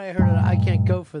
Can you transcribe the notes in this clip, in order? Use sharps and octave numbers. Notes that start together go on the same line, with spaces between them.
G2 A#2 F#3 G#3